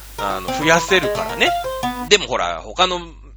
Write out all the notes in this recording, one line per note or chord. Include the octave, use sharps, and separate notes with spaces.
A#4
F#4
C4
E3
F4
G#3
A3
A#3
F5
C5
B3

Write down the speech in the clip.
あの、増やせるからね。でもほら、他の、